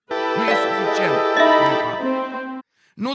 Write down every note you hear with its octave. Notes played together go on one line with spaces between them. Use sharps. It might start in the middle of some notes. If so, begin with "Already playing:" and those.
E4 G4 A4 B4
D5 F5
G#4 B4 D#5
D#4 D#5 E5 B5
C4 C5